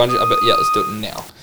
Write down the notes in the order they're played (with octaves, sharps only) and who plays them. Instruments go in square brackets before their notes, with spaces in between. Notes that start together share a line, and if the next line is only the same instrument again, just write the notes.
[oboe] D#6